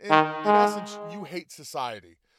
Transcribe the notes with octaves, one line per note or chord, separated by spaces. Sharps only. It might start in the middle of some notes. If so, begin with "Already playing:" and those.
D#3
G#3